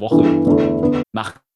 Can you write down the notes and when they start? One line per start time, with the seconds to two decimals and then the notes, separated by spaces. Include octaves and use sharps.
0.11 G2 E3 B3 E4 A4
0.46 E2 D3 A3 E4
0.83 D3 B3